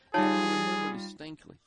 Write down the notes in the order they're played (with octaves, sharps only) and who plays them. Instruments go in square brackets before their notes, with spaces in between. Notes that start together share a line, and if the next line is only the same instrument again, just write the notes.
[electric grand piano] G3 F4 [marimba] D#4 [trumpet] G#4 [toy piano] C#5 A5